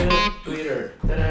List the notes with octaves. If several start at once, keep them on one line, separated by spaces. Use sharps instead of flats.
G#3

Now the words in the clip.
Twitter,